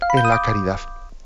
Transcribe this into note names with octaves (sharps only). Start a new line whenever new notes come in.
F5
B5
G6
D#6
D6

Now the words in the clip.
en la caridad.